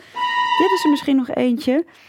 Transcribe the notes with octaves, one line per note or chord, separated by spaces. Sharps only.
A#5 B5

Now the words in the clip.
Dit is er misschien nog eentje.